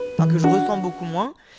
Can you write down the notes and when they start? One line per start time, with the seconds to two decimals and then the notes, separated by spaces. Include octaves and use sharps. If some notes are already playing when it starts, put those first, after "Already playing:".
Already playing: B4
0.19 E3
0.44 D4 F#4